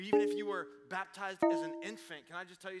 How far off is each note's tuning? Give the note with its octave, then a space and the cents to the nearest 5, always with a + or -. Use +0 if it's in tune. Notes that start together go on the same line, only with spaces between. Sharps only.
D4 +0 G#4 +0
E4 +25 D#5 -15 A#5 -25